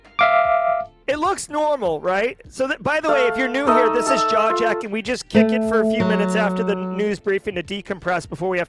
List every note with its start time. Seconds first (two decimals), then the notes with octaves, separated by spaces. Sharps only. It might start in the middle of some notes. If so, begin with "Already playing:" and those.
0.19 E5 F5 D6
3.08 A3 F5
3.67 A3 D#4 D#5 E5
4.07 A4 E5
4.50 F4
5.34 A3
6.00 F#3